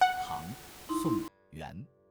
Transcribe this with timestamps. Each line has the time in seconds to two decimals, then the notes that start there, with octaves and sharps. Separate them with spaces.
0.01 F#5
0.89 D#4 E4 C6